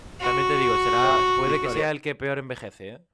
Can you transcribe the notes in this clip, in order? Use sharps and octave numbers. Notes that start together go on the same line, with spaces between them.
F#4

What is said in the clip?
También te digo, será Bueno, puede que sea el que peor envejece, ¿eh?